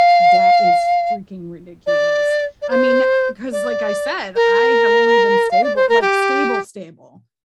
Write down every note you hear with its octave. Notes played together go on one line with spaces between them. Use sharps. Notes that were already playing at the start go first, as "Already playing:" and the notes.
Already playing: F5
D5
D5
C5
D5
A#4
F5
D5
C5
A#4
G4